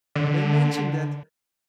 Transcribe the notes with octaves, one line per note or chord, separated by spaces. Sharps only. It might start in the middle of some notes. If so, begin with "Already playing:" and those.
D3